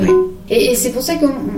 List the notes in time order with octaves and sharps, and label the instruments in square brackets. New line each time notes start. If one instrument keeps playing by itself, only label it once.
[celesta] F#4